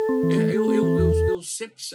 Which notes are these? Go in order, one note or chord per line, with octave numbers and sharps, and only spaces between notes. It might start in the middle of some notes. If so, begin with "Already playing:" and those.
Already playing: A4
C4
E3
A3
A3
C4
E3
E2